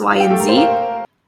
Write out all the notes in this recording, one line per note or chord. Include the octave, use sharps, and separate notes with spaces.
F4 F5
G4 G5
A3 A4
A#4
C5
A#3 A#4